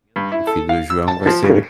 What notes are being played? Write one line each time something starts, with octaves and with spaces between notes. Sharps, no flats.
G2
E4
A4
F5
E6
A5
F3
C#3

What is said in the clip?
O filho do João vai ser